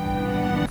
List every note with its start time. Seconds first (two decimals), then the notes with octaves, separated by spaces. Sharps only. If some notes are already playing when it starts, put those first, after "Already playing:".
Already playing: A1 G2 E3 B3 D4 G5
0.30 F#5